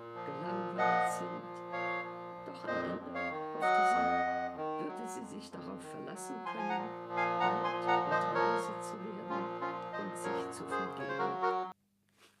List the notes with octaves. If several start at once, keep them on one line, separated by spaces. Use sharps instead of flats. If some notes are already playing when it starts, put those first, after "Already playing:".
Already playing: A#2
F3
A#2
F3 D#5 F#5
A#2
F3
A#2 C#5 F5
F3
A#2
F2 C5 D#5
F2
C#5 F5
D#3
F#3 D#5 F#5
F2
F2
D#3
F#3
F2
F2
D#3
F#3
F3 G#5 C6
G#5
F#5 A#5
A#2
F3
F5 G#5
A#2 F#5 A#5
G#5 C6
F3
F#5 A#5
A#2
C5 D#5
F3 A#4 C#5
A#2
F3
A#2 C#4 F4
F3 C#4 F4
A#2 C5 D#5
F#2 A#4 C#5
F#2
G#4 C5
C#3
C#5
C5
F#3 F#4 A#4
F#4 A#4